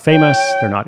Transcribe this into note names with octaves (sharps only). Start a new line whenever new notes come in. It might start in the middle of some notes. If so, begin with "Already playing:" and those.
C#5 G5